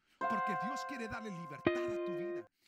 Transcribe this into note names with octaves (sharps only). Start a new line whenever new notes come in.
C5 F5 F#5
F4 D#5